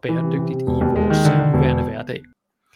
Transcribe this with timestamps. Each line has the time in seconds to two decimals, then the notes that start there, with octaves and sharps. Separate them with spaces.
0.09 E3
0.24 C3
0.38 C3
0.53 C3
0.67 E1
0.81 D#2
0.96 G#3
1.10 D#3
1.25 D3
1.39 D3
1.54 E1